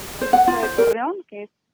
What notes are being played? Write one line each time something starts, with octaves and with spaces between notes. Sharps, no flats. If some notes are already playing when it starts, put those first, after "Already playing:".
C5
F#5
F4
C5
A#4